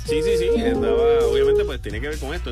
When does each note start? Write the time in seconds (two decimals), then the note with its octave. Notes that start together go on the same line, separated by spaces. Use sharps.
0.08 A#4
0.48 A#4
0.56 A#3
0.66 C4
0.76 G#4
0.86 A#4
1.23 G#4